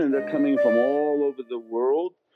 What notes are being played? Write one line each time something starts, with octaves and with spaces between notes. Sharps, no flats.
B2 G#3 D4 D#5
D5